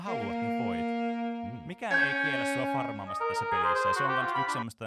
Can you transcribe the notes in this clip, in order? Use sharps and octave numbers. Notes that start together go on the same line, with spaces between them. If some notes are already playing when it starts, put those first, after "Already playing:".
A#3
C#4 C#5 G6
D#5
A#4
A#4
G#4
C5
C5
F#4
G4
F4
B5
D4